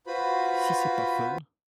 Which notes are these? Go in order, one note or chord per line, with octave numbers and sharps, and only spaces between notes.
F4 F#4 B4 C5 B5